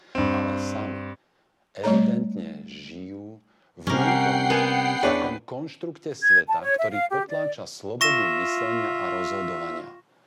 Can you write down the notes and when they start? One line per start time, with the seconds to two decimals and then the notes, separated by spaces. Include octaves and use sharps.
0.15 G2 C4
1.84 G3 A3 C#5 A#5
3.87 C3 G3 C#4 A#4 F#5 G5 C7
4.50 B3 A#4 G#5
5.03 E2 D4 B4 C#5
6.23 G#6
6.47 A5
6.61 C#5
6.78 E5
6.90 F5
7.10 G4
7.28 D5
8.01 F4 E5 C#6 A#6 E7